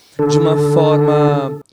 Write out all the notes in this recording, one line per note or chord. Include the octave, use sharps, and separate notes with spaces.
D3 A4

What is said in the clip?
de uma forma